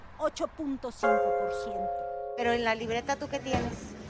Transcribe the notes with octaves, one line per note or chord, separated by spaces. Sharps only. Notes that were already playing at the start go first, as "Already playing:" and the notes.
G#4 C5 C#5 F5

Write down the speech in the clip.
8.5%. Pero en la libreta, ¿tú qué tienes?